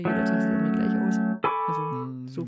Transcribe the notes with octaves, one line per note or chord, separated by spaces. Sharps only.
F#3 A3 C#4
A4 G#5 B5 C#6 D6